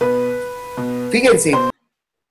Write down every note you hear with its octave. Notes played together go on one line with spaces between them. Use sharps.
B2 B4
B2
B2 C5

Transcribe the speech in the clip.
Fíjense,